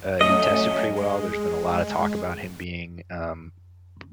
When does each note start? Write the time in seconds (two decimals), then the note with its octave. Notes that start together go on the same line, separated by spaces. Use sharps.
0.21 F#3 A3 C#4 D#5
0.96 G#3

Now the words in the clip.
Uh, he tested pretty well. There's been a lot of talk about him being um,